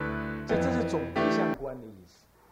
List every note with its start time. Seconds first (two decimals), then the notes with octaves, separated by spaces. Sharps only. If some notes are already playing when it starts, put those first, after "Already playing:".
Already playing: D2 D3 A3 E4 B4
0.49 F2 E3 B3
1.16 E3 A3 D4 G4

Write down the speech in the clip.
这这是总别相观的意思。